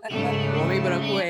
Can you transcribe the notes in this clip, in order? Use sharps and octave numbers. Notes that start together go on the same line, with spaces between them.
G#2 C#3 A3